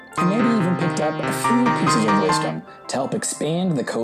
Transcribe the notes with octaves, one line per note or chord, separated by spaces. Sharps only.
D#3 C6 D#6
C3
C3
D#3
D#3
C3
C3 A#5 D6
D#3 A#5 D6
D#3 C6 D#6
D#3 A#5 D6
D#3 A5 C6